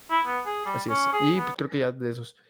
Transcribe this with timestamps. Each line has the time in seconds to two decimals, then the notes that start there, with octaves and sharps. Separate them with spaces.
0.11 E4
0.27 B3
0.46 G#4
0.66 G3
0.89 C#4
1.13 G#4
1.37 B3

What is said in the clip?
Así es. Y pues, creo que ya de esos.